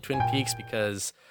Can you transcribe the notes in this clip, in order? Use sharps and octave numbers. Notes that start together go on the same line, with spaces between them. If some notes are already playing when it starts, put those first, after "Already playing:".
G#5
A#2 G5